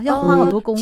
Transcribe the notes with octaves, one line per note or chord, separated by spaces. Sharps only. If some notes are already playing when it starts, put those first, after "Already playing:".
F3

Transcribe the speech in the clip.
要花好多功夫的。